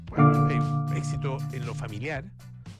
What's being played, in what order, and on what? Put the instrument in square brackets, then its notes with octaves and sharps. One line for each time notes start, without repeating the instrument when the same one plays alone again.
[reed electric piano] A#2 D3 F5 D6